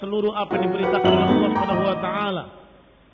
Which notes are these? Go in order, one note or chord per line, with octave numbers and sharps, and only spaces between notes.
F#3 F4 F#4
F#4 G4 B4 F#5
G#1 F#2 F#3 E5 F#5 F#7
G3 A3 B3 D#4
G5 A#5 D6
A1 D#5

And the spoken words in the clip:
seluruh apa yang diberitakan oleh Allah Subhanahu wa taala